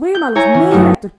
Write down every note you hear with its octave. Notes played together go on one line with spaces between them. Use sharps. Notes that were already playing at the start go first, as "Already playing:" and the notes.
G6
E4 C#5 G#5 A#5
E3 C#4
G2 F#3 A3 D#4 F4 F#4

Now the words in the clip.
võimalus meeletult